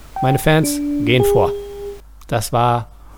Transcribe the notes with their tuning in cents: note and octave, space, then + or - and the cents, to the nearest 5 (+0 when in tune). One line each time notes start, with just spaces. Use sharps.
G5 -20
D4 -20
G#4 -45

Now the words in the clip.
meine Fans gehen vor. Das war